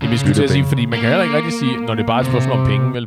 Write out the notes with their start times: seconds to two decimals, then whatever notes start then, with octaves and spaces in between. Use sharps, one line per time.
0.02 C#3
0.93 A#3
2.23 C3